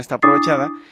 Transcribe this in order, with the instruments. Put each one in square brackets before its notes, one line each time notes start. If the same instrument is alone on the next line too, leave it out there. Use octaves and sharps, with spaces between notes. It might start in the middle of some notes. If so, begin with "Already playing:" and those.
[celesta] D4 E4 D6 D#6 A6 C7